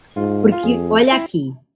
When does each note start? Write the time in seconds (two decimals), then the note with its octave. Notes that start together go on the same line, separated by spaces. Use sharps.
0.16 G#2 F4
0.52 F4
0.63 F2 G#4
1.11 E4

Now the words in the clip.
Porque, olha aqui,